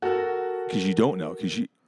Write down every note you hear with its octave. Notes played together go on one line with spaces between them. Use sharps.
F#4 A4 A#4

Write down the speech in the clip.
because you don't know because you